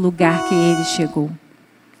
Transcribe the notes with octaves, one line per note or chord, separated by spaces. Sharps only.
E4 F#4 F#5